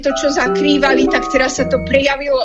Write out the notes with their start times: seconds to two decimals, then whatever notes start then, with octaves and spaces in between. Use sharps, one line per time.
0.09 E5 G5 D#6 E6 F#6
0.46 F#3 G4 G5 E6 F#6
0.85 E4 G4 G#4 D5 E5
1.07 F#5 C#6 D#6
1.57 E2 E3 F#3 A#4 D#5 C#7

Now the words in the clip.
to, čo zakrývali, tak teraz sa to prejavilo